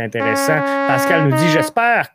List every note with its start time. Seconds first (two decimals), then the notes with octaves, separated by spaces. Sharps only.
0.20 C#4
0.57 C#4
1.32 D#4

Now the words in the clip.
intéressant. Pascal nous dit J'espère